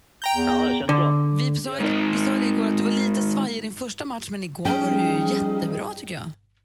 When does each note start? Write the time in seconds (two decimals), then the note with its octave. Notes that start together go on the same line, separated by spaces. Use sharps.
0.22 G5 A#5 G6
0.35 E2
0.89 D3
1.80 G#2 D#3
4.65 F3 G3 C#4 D#4 G#4 G5